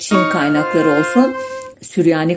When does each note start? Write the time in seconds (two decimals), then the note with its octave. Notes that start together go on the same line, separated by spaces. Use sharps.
0.11 D#4 C#5 C#6 F6
0.56 F4 C5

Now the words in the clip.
Çin kaynakları olsun Süryani